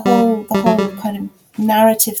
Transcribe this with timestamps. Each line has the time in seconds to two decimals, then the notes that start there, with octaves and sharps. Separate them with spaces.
0.06 G3
0.54 G3
0.66 F#3
0.78 G3